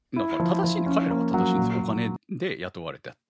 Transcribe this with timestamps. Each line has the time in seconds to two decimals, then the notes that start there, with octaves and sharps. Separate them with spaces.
0.16 E4
0.39 F3
0.64 F3
0.86 C#4
1.10 A#3
1.34 F#3
1.58 A#2
1.81 A#2